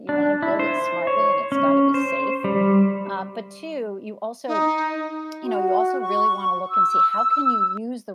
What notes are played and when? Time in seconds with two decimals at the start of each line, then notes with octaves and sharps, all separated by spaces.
0.09 D4
0.42 E4
0.59 C5
1.07 C#5
1.52 C#4
1.94 C5
2.44 G3
4.48 D#4
5.43 F#4
6.01 C#6
6.68 E6